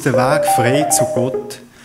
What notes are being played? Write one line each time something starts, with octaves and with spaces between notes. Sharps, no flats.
C5
D5
G5
C5
D5
D#5
F5
G5
D#5
C5
G#4